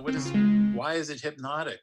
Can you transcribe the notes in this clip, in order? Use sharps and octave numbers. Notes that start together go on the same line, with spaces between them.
C4
C#3
F4
G#3